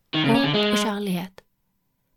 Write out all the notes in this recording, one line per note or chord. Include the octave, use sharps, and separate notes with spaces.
D#3
C#3
C#4
D3
G#3